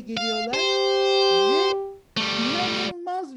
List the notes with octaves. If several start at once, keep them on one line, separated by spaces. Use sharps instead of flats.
F5
G4 C5
G3 A3